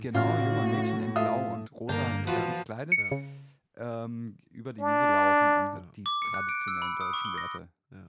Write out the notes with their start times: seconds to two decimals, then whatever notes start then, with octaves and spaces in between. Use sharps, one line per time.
0.14 A1 A2 F4 F#4 F6
1.16 F4 A4 E5 D#6
1.89 G2 D3 A#3 D4 A#4 G6
2.27 E3 F3 F4 F#4 B4
2.92 C#7
3.11 C#3
4.80 D4
6.06 D6
6.22 C#7
6.34 F#6
6.49 D7
6.68 E6
6.82 B5
7.01 D#6
7.13 C#6
7.25 G7
7.38 A#6